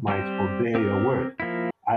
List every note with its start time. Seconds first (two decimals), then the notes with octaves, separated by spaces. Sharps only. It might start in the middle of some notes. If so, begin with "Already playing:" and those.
0.08 G3 C4 G4 C5
0.75 C4 G4 A#4
1.40 F3 A#3 E4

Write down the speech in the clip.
might obey your word. I